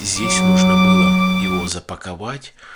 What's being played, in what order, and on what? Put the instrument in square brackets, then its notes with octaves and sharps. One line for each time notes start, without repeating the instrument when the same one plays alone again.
[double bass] F#3 [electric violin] D6